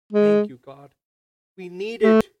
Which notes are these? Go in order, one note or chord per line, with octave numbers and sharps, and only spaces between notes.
G#3
A3